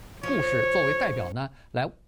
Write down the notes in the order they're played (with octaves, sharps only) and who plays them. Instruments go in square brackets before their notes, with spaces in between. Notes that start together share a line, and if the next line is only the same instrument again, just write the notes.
[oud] F3 [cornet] C#5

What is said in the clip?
故事作为代表呢来。